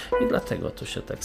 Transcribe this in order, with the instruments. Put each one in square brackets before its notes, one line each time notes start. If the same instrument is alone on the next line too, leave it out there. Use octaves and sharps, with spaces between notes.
[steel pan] B4